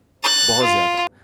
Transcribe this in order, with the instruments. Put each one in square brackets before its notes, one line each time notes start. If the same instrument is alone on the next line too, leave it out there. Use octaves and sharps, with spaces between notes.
[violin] F#6 A6
F4